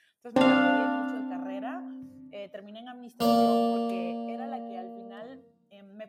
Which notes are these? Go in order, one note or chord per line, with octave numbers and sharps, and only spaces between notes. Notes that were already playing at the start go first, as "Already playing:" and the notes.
C4 D4 F5
A#3 D5